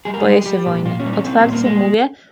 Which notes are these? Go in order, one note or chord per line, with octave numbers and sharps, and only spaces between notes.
G3 G#4
A#4
G3 G#4
G3 G4
A#2
A#2 F4
C#4
G3
C#4
G3 C4
C4
A#2
A#3
A#2 G#3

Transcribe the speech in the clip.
Boję się wojny. Otwarcie mówię,